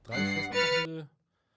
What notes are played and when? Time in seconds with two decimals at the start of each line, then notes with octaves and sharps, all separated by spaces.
0.13 G2 F#5 C7
0.54 B4 F6 A6 C#7